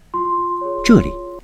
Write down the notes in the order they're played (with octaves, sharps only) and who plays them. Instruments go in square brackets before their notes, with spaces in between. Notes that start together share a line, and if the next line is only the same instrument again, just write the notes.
[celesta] F4 C6
G#4 C#5
F4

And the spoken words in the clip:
这里，